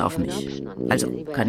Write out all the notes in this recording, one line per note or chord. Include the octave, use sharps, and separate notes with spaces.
C#2
B1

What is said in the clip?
auf mich. Also kann